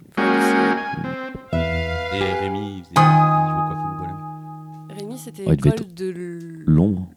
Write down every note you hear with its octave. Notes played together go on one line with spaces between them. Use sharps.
G#3 A#3 C#4 F#4 G5 G#5
G#5
C4
E2 B4 E5 F5
G4 G#5
D#3 F4 G5 G#5 D#6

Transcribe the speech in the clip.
Pour Lucie, oui. Et Rémi, il, jouait quoi comme golem? Rémi, c'était école de l- L'ombre.